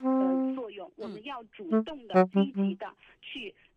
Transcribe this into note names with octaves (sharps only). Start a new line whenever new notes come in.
C4
A3
F#3
G3
G3